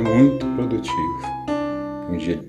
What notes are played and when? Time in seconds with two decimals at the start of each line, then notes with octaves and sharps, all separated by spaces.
0.05 C5
0.41 C3
0.88 B5
1.24 G#5
1.48 D4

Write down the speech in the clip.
muito produtivo, um dia